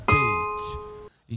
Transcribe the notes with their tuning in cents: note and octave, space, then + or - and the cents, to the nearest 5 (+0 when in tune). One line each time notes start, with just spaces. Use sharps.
G#4 +30 C6 +0 D#6 +0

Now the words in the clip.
gate. The